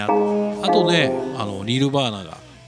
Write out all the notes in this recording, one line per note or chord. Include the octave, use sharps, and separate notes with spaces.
G#3 D#4 G#4 F5 A#5
F3 D#4 G#4 F5
C3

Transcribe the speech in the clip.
ああとねあのニール・バーナーが